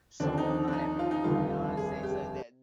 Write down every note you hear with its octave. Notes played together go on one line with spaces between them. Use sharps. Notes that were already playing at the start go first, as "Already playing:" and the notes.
D#2 D3 F3 C4 D4
D#4
D4
D#4
F4
D#4
F1 D#2 D3 G3 F4
G#4
G4